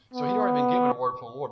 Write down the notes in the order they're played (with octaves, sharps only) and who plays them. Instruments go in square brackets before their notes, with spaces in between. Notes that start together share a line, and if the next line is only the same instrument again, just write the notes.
[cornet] B3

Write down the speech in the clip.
So he'd already been given a word from the Lord.